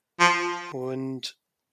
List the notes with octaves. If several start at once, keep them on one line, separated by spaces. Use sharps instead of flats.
F3